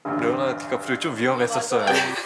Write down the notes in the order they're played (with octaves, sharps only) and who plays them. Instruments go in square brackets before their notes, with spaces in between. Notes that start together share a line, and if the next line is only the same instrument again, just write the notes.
[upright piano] A1 D2 G2
[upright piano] C3 [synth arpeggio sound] G5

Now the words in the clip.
레오나르도 디카프리오 좀 위험했었어요. 맞아요.